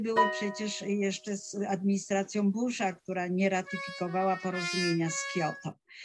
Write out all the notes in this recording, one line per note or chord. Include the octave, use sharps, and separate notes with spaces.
F#4 D#5 B5
C#5
F#4
F4
C#5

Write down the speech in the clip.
były przecież jeszcze z administracją Busha, która nie ratyfikowała porozumienia z Kyoto.